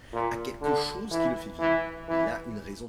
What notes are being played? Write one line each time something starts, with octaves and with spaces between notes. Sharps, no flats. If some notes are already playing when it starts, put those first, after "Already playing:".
A#2
D3
E3
E3
E3